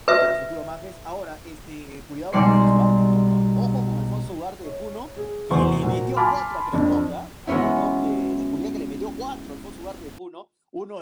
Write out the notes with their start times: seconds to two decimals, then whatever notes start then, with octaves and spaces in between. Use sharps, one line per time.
0.08 B4 E5
2.33 B1 G3 G#3 D5 C6 C#7
4.64 C#5
5.16 G#4
5.50 F1 E2 F#3 C5 C6 C#6
5.83 A#2 F#3
6.16 G#5 A5 B5 C6 D6 F6
6.73 F2 D4
7.47 F#3 G#3 B3 C#4 E4